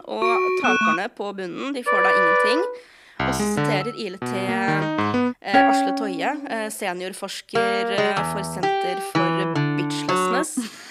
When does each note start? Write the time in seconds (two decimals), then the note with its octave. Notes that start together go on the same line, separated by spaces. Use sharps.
0.22 F#4 C#6 D7
0.64 B3 A4 F#6 E7
0.81 A3 C#6 D#6
1.87 B4 D5
3.20 C2
3.39 G#3
3.57 D3
3.81 E6
4.22 B2
4.49 A#3
4.68 D#3
4.82 D#4
4.98 G#2
5.14 B3
5.53 C#4 C#5 G5
7.55 A#3
7.98 G#3
8.17 E2
8.63 G4
9.15 E3
9.55 D3
10.09 F#3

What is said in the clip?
og taperne på bunnen, de får da ingenting. Og så siterer ILT eh, Asle Toje, eh, seniorforsker eh, for Senter for Bitchlessness.